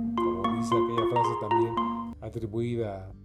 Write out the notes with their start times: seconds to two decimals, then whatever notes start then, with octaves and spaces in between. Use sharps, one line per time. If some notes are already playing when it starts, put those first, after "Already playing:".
Already playing: A#3
0.18 F4 C6
0.44 A#3 C#6
0.71 F4 C6
0.97 F4 C#6
1.16 A#5
1.24 G#4 C6
1.51 F4 A#5
1.77 A#3 C6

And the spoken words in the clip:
como dice aquella frase también atribuida